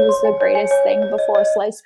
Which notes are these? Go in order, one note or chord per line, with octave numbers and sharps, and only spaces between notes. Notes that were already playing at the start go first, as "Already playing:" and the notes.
Already playing: C#5
C6
G#5
C#5
G#5
C#5
C#5
C#5
D#5
D#5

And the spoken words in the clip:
was the greatest thing before sliced